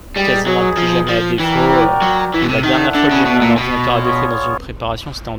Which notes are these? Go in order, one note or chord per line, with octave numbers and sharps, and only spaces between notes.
G3 B3 D#4 G#4
F#3
F3
F3
E3 F#4 A#4 D5 G5
F#3
E3
B2
C3
D#3 E4 A4 D5 F#5
D3
C#3
B2
A#2
B2
B3 D4 F4 G#4 C#5